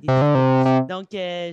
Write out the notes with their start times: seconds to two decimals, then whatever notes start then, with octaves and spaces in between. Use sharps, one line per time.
0.08 C3
0.22 D3
0.35 C3
0.65 C3